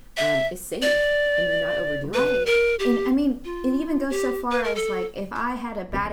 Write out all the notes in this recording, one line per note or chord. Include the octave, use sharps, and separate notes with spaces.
E5
D5
B4
A#4
G4
F4
G4
B4
A#4
A4